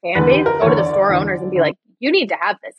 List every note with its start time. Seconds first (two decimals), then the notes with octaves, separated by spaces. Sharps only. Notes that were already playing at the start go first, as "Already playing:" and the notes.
0.15 E2 D3 B4
0.31 G4
0.46 A#4
0.62 E2 D3 C#5
0.78 D5
0.93 D5
1.09 E2 D3
1.56 D3